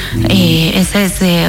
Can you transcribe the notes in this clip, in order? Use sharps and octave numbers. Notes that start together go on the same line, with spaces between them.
A2 G3 B3 E4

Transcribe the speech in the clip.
e, ez ez, e,